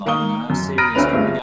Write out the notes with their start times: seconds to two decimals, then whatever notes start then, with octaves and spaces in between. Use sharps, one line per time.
0.06 D#3 A#3 C#6 D#6 G7
0.50 F#2
0.78 A#5 B5 D#6 F6 A#6 D7
0.95 D2 D3 C4 C#4 B4 F7
1.13 G1 G2 G#3 F4 E5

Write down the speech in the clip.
Like, you know, how serious can we go?